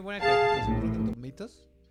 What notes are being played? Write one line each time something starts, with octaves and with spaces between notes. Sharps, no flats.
G#4 F5 A5
A#1 A2